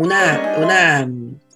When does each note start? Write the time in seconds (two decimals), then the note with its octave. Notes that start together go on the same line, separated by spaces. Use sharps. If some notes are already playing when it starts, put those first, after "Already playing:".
0.06 C#6
0.19 G3 D4 C#5 D#5
0.32 C#4 A#4 C#5
0.44 D#4 G#5
0.63 E5 C6
0.76 G#6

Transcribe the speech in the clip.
una, una